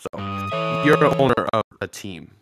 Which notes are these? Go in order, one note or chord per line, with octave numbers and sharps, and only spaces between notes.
G2 D#6
E3 A4 C#5 E5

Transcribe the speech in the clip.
So you're an owner of a team.